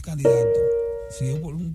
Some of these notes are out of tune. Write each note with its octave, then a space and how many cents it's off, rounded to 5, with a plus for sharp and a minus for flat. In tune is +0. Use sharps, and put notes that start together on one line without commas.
A#4 +0 C#5 +30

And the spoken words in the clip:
candidatos. Si es un